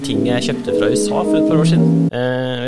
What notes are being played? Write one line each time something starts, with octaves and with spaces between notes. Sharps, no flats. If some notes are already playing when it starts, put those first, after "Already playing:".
Already playing: C#3
G3 B3 E4 G4
A#3
D#4 G#4 B4
G#3
D#4 A#4
E3
A#3 C#4 G4 A#4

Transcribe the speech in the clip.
ting jeg kjøpte fra USA for et par år siden. Eh,